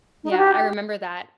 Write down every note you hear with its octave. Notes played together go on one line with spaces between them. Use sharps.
D#4
F#4
G4